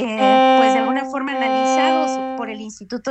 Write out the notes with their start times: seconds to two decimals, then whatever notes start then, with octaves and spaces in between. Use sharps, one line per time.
0.18 C4
1.30 C4